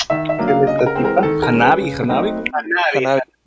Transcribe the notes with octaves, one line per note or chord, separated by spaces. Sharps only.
D#3 E5
E5
F#3 A#3 D4
F5
C#3 D#5
A#4
E3 G#3 C4
A#4
D#3 A4
A#4
G#3 C#4
B4
C#3
F#3 A3 C4 D#4